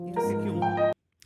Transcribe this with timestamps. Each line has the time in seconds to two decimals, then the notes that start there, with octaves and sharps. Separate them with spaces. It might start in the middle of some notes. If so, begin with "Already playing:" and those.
Already playing: F3
0.16 A#4
0.23 G#2
0.55 F3
0.62 G5
0.77 D#5